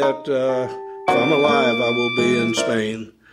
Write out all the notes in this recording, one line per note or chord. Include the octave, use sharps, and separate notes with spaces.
D#4
G4 A5
D3 D#3 F#3 C4 D4 F#4 D6
A#3 D4 D#4 F5
E3 G#3
A#4 C5 D5 E5 F6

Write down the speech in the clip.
at uh, if I'm alive, I will be in Spain,